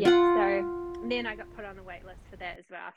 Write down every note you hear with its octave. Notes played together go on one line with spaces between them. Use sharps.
F4 F#5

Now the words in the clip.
Yeah, so then I got put on the wait list for that as well.